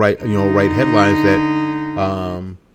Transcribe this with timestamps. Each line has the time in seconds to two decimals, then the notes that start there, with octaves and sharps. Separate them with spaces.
0.22 D3 D#4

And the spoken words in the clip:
write you know write headlines that um,